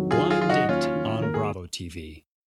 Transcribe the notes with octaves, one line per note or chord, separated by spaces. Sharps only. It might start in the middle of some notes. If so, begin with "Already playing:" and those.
Already playing: F2 D#3 F#3
F4 G#4
D#3
F4 G#4
F#3 F4
D#4 F#4
D#2 C#4 F4
D#3
D#2 A#4
G#4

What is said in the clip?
Blind Date on Bravo TV.